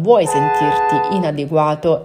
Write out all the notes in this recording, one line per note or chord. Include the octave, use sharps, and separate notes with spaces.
G#4 B4 F#5 G#5 A5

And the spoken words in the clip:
vuoi sentirti inadeguato